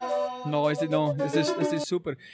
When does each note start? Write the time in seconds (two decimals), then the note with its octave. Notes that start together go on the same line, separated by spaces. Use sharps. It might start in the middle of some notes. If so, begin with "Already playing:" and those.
Already playing: B3
0.09 D5
0.64 D5
0.77 D5
0.91 C#5
1.06 D5
1.19 C#4 C#5
1.33 D4 A4
1.46 E4 F#4
1.60 D4 F#4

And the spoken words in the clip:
No, este no, este es es súper,